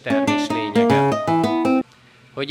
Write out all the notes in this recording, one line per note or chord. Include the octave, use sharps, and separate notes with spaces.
C#4
D4
D#4
A#3
C#3
D#5
E3
B3
C4